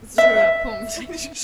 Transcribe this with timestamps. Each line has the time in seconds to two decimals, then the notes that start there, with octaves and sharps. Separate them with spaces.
0.18 E5